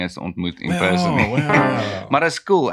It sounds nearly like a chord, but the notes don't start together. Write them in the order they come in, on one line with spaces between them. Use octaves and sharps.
G#3 D4 C4 G3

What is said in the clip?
eens ontmoet in person nie. Wow. Maar dit is cool.